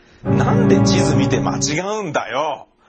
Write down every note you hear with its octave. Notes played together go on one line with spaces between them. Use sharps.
A#1 A2 C#3 G3 C#4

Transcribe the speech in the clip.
なんで地図見て間違うんだよ